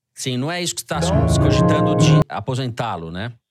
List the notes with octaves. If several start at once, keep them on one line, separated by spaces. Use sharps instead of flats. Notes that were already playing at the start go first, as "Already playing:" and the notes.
E2 E5 G#5
C#2 A2
D#4 G#4 C5 G5
A#2 F3
D#1 D#3 D4 B4 C5 C#7